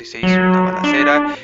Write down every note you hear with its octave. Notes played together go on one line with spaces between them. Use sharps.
F#3
D4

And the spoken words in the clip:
y se hizo una balacera